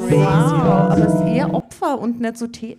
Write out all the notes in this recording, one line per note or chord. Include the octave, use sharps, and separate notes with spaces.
D3 D#3 D4 A4 B4
E3
F#3 B4 F5
E3 D#4 E4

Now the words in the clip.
crazy Wow, aus. aber es ist eher Opfer und nicht so Tee.